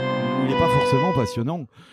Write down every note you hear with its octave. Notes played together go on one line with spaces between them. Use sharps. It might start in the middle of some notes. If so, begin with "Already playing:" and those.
Already playing: C3 G3 B3 D4 F4 C5 C6
B4 B5